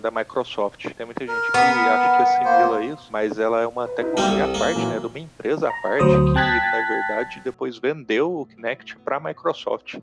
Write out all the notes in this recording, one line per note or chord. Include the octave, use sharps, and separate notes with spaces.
A#4
B3
A#3 C5
B4
D#4 E4 B4
G3 A#3 E5
C2 A4
A#3
A#2 E3 F#3
A#5
D2 F#3 C5 D#6
G5 A5 F#6 G#6 A6 B6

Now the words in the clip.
Da Microsoft. Tem muita gente que acha que assimila isso, mas ela é uma tecnologia à parte, né? De uma empresa à parte que, na verdade, depois vendeu o Kinect pra Microsoft.